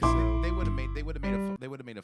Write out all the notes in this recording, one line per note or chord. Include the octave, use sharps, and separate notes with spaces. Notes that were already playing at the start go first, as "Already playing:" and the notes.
A#1 E4 C6 D6
G1
G3